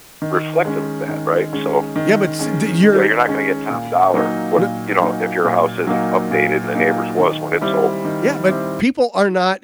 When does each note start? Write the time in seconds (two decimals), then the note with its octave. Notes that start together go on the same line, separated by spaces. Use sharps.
0.22 D#3
0.65 G#3 C#4
1.08 D#3
1.53 G#3 C#4
1.96 D#3
2.39 G#3 C#4
2.83 D#3
3.26 G#3 C#4
3.70 A#2
4.14 F#3 A#3 D#4
4.57 A#2
5.00 F#3 A#3 D#4
5.45 A#2
5.87 F#3 A#3 D#4
6.31 A#2
6.75 F#3 A#3 D#4
7.18 D#3
7.61 G3 C4 E4
8.05 D#3
8.48 G3 C4 E4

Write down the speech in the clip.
reflective of that, right? So Yeah, but you you're know, you're not going to get top dollar. What you know if your house isn't updated and the neighbor's was when it sold. Yeah, but people are not.